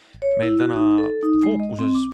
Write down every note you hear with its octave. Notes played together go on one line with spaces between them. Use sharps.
C#5
E4
F#4
D#4
A4
D#4
G#3
D#5
C4
D6